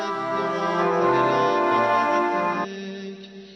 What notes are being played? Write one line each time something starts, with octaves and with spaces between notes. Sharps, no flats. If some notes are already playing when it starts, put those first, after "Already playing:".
Already playing: E4 G4
C3
F3
F3
E3 F4
E4
C3 D4 F4
E3
C3
A#2
A#2
A#2
F3